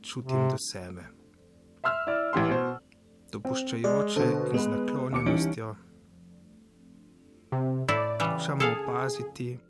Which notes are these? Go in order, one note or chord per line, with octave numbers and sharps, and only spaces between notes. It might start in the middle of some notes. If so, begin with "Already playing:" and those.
C3
E5 C6 E6 F6
E4 D5
A1 E3 G4 C6
B2 C5
C4
G#3 D5
B2 D3 A4 C5
G#3 B3 B4
D#2 D6 C#7
C2 E3 C#4 D#4 D7
C3
A2 E4 D5
C#3 E3 G3
G#4 A4 F5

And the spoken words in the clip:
čutim do sebe. Dopuščajoče in z naklonjenostjo skušamo opaziti,